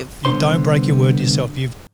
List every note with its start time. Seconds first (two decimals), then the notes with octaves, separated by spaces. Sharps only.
0.25 C2 D3 B3 D4 C5 C6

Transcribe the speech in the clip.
live. You don't break your word to yourself. You've